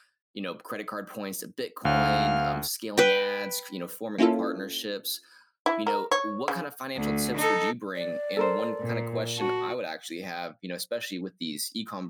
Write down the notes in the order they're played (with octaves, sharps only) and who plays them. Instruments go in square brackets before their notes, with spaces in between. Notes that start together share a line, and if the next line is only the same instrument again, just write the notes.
[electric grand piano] D2 [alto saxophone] F5
[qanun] B4 G5
[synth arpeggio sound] A#3 C#4 E4 F4 A4
[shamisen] E4
A#4
C#5
C#3
[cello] D2
D#4 A4
[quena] D5
[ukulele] A4 A#4 C5
[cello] A#2
[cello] F#4 [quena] A5